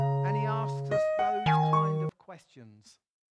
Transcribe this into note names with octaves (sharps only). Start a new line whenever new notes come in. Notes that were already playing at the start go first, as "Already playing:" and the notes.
Already playing: C#3 A#5
D#5
F#5
D#3 G#5
C#6